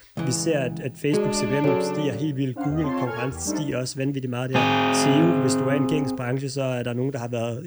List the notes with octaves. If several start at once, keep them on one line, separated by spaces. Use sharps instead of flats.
C#2 E3
G#3 D4 F#4 G#4
C#3 F#3 F#4 A4 C#5
C#4 D4 C5 F5 F#5
E2 G4 D#5
C4 F4 C#5 A5 C6
A4 A#4 G#5 C#6 F6 G#6
E2 G4
G3 A3 D4 D#4 A4 C5
C4 G#4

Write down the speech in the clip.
Vi ser, at, at Facebook CPM stiger helt vildt, Google konkurrence stiger også vanvittigt meget der. SEO, hvis du er i en gængs branche, så er der nogen, der har været